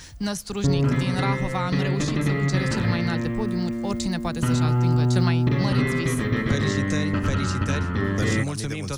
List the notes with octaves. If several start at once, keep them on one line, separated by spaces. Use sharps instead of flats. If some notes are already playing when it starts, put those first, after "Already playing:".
C#3
B2
C3
C3
C#3
D3
D#3
D3
C#3
C3
A2
A#2
B2
D3
C#3
B2
C3
B2
G#2
A2
G#2
G2
F#2
F2
F#2
F#2
F2
G2
A2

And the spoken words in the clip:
năstrușnic din Rahova, am reușit să cuceresc cele mai înalte podiumuri, oricine poate să-și atingă cel mai măreț vis. Felicitări, felicitări! Rămână, și mii de mulțumim mulțumiri.